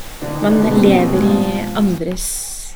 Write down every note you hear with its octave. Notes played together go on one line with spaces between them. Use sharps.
D3 D4
D#3 D#4
D3 D4
B2 B3
C3 C4
C3 C4
B2 B3
G#2 G#3
F3 F4